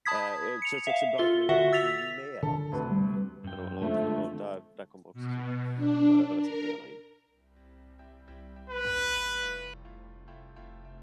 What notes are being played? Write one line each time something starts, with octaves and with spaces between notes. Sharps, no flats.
A5 B5 D#6 G#6 B6
C#7 F7
E5 F5
F4 A4 G7
D3 F#4 E5 F#5
E6 A6 B6 F7
D3 A4
D2 C3 B4
G3
F#2 G5
D3 F3 G#3 A3 C4
B2
D4
A#4
B4